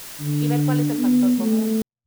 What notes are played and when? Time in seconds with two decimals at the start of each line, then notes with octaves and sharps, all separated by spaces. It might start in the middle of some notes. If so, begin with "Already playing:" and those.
0.19 D3
0.98 B3
1.38 A3